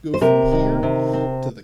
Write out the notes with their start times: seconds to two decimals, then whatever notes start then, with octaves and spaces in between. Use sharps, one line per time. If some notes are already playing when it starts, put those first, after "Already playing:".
0.14 C5
0.21 C3 A#4
0.52 D#3
0.83 C3
1.13 C4